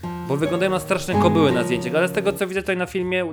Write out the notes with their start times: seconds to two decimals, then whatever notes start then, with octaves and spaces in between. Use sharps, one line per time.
0.03 F3
0.45 D#2 C#3 C#5
1.11 G2 B2 G#3 G#4
1.47 C#3 F3 F4 A#4